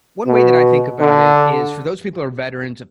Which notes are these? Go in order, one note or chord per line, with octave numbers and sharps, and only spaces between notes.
B2
D3